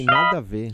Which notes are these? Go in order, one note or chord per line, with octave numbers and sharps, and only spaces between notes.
D#5 F5 B5